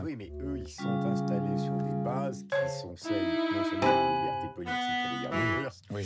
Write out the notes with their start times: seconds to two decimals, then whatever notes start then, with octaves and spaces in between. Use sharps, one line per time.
0.19 D2
0.78 C#3 G3 C#4 F4
2.52 C#3 C5 C#5 A5
3.04 D#4 E4
3.82 C3 G#5 B5 F#6
4.66 B3
5.32 E3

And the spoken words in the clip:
Oui, mais eux, ils sont installés sur des bases qui sont celles non seulement d'une liberté politique à l'égard de l'URSS,